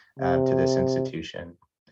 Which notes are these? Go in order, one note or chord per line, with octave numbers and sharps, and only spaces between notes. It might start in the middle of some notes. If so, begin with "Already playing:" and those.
C3